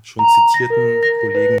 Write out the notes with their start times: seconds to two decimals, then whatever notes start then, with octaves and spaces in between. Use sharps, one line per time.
0.19 A#5
0.54 A#6
0.70 A#4
1.03 A#6
1.35 B4